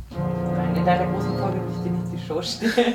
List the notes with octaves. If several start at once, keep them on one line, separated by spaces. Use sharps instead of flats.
E2 A#2 D3 F3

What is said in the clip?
Nein, in deiner großen Folge will ich dir nicht die Show stehlen.